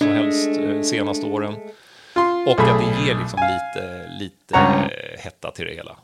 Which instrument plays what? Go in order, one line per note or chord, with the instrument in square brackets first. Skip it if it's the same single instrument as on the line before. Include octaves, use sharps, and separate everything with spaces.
[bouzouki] G#3 A3 [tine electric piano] D4
[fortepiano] F4 C6
B1 A3 G#4 B5
F5 G#5
C#2 G2 C#5 F#5 A#5